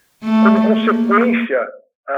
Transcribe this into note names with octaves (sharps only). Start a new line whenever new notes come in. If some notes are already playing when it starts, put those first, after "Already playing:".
A3
A#3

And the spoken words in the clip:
como consequência